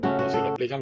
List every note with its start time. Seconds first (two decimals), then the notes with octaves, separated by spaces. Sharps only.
0.03 C#3 A3 C#4 F#4
0.19 F#4
0.34 A4